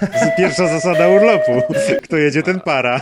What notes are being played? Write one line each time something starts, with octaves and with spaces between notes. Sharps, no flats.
E5
D#5
C#5